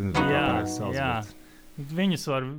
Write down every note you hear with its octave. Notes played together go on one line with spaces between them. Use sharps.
F#3 B3 D#4 F#4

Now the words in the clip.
vai jā, kā pareizi sauc. Viņus var,